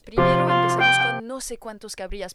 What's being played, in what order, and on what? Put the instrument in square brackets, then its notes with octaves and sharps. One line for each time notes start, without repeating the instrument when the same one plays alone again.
[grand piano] C3 F3 [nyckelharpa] F4
[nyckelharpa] F4
G5